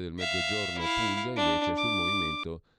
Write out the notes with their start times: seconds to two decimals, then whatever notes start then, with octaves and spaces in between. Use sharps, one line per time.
0.19 E5 F5
0.79 E4 F5
1.37 D4
1.77 D6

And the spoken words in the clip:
del Mezzogiorno Puglia invece sul movimento